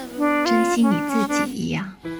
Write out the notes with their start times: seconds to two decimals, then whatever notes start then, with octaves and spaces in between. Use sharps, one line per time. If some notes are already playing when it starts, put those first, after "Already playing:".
0.17 D4
0.45 F4
0.82 C#4
0.91 D4
1.09 C#4
1.28 D4